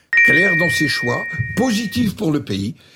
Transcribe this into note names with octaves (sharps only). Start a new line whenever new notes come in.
A#6 D7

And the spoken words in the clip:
claire dans ses choix, positive pour le pays,